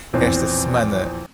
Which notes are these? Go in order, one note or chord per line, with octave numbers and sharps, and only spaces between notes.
A#1 E2 C4